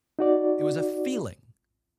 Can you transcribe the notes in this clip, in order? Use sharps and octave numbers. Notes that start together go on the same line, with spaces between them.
D#4 F#4 D5